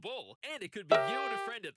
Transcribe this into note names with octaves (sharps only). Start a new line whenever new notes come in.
G4 A#4 C#5 E5